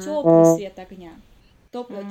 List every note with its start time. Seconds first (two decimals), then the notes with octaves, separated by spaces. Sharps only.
0.25 E3